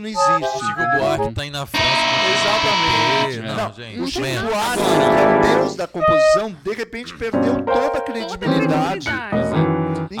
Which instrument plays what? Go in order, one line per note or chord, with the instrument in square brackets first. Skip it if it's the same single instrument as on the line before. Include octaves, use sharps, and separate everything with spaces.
[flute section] C#5 G#5 A5 D#6
G4 C5 E5 G#5
G#5 D#6 F#6
F5 G#5 E6 G#6
E4 F#4 E5
G#4 C#5 G#5 A#5
[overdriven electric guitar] D#4 E4
[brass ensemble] G#1 E3 G3 A3 A#3 E4
D#5
[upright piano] G2 B2 G3 C4 C#4
A#4 C5 C#5 F5 G5
D#3 E3 C4 C#4
F#6 C#7
E1 A1 D#5
F#2 D#3 E3